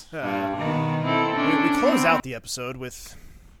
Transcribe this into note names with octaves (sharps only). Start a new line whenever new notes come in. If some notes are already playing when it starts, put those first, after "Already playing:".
G2
B2 D#3 B3
C4 E4 A4
C#4 D4
B3 C4